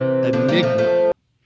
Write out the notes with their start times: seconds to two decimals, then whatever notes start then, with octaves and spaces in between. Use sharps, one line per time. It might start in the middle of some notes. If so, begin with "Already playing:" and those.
Already playing: C3 E3
0.33 D3 F3
0.48 G3 A#3
0.63 F3 A3
0.78 F3 A3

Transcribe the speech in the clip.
enigma.